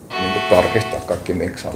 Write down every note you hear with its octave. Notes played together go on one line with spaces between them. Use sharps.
A3 F#4